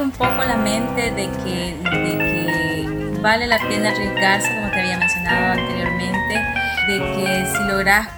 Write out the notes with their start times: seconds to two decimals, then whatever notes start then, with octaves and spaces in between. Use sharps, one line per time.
0.23 C2 C3 E3 G3 B3 F5
1.86 F5
1.92 G#2 D#3 G#3 C4 F#5
2.20 A5
2.48 A#5
3.52 B5
3.60 B2 G3 C4 D#4 C6
3.89 B5
4.17 A#5
4.45 A5
4.73 G#5
5.02 A5
5.29 B2 G3 A#3 C#4 A#5
5.58 C6
5.86 B5
6.14 A#5
6.35 G#5
6.56 G5
6.77 F#5
6.98 C#3 F#3 A3
7.26 G5
7.55 F5